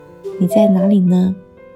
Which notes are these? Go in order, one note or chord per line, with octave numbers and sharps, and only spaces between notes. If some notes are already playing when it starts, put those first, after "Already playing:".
G4
E5
D5